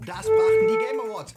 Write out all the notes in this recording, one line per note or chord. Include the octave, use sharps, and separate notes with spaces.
A4